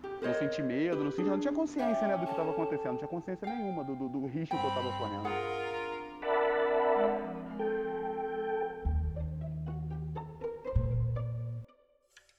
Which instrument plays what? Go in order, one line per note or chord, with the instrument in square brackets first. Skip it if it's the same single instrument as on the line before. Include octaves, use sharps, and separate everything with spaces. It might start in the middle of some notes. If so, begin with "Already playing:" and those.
[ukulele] G4
A#4 C5 C#5 D#5
G4 B4
D4 G#4
[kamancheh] C#4 [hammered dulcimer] G4 [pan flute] E5
[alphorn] A4 [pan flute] A5
[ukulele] F5 G5
[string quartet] G2 C4 B5 [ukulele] G5
[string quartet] F4 A#4 [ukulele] G#4 F#5
[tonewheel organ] A#4 D5 E5 F#5 A5 B5
A4 G5
[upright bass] D#2
A#2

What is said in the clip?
Não senti medo, não senti, não tinha consciência né, do que estava acontecendo, não tinha consciência nenhuma do, do, do risco que eu estava correndo.